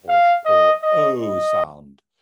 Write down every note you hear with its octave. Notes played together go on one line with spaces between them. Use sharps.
F5
D#5
D#5
D#5